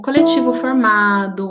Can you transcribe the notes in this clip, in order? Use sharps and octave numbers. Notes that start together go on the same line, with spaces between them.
E4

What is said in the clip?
coletivo formado,